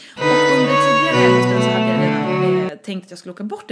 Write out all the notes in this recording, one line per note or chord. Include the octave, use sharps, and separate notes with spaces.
D3 D#4 B4
C#5
B2 F#3 B4
A3
D3
F#3